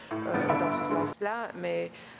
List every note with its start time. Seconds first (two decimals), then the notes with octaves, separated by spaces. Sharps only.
0.11 A2
0.34 C#2 G2 B3 D5 A6 D7
0.49 G1 D3 E5 B5 D7
0.89 G#2 D3 G#3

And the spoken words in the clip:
euh, dans ce sens-là, mais